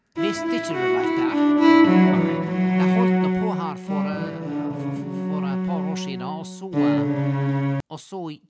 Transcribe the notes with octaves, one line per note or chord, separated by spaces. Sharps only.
E4
E4
F#4
E4
D4
E4
F#3
E3
F#3
G3
E3
D3
C#3
F#3
D3
C#3